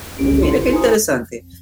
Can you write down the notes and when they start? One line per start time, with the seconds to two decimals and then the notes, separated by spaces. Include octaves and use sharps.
0.18 G1 C#2 C#4 G4 D7
0.42 E4 F#4 A4 C6 C#7
0.72 C5 G#5 A#5 D#6